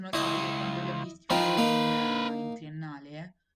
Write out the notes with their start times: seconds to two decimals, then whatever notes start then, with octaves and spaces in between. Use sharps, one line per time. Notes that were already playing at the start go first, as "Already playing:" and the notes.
0.13 C#2 E4 D#5
1.30 F3 C4 D#4 A#4 B4
1.57 A#3 D#4